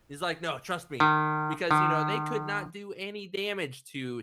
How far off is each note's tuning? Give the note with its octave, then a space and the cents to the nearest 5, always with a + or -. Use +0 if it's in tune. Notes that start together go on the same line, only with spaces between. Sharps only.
D#3 -30
D#3 -40